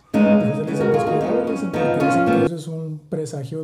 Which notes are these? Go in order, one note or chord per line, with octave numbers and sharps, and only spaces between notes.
C#3 G#3 B3 D#4
D#4
C#3 G#3 B3
F#4 A#4
F4 G#4
D#4 F#4
F2 F3 B3 D#4
C#4
F2 F3 B3 D#4
C#4 F4
A#2 F3 B3